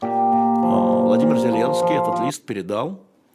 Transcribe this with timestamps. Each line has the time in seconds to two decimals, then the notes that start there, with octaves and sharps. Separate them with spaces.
0.02 A#2 G4
0.32 A#2
0.62 F3
0.92 A#2
1.22 A#2
1.52 F3
1.82 F3
2.12 F3